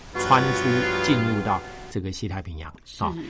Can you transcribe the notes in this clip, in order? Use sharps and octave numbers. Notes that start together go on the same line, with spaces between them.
G2 F3 F#3 B3 F4 F#4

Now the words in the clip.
穿出进入到这个西太平洋啊。